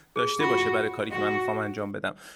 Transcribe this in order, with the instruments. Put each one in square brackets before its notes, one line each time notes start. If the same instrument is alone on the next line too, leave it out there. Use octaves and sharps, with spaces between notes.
[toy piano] G#4
[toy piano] F4 [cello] F#4
[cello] F#4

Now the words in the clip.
داشته باشه برای کاری که من می‌خوام انجام بدم؟